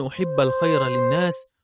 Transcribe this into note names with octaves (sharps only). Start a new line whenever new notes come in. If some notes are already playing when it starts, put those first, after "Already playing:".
C5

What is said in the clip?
أحب الخير للناس